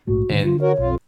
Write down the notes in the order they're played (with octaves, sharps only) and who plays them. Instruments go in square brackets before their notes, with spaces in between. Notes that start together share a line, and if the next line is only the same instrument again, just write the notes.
[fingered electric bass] A#1 G#2 A3 [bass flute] F#4
[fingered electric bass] A2 D3 D#3
[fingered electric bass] D3 [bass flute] F4
[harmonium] F#4 A#4 [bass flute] C#5
[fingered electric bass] B1 [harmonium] F2 F4